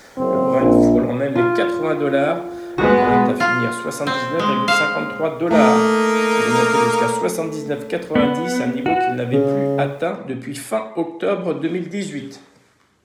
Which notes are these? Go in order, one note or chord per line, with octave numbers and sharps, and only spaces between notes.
F#1 C4
A#1
F4
G#3 B3 F#4
F4
C4
G#3
F5
A3 A#3 D#4 A#4
B3
F#4
C#3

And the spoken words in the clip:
Le Brent frôlant même les 80 dollars. Le Brent a fini à 79,53 dollars. Il est monté jusqu'à 79,90, un niveau qu'il n'avait plus atteint depuis fin octobre 2018.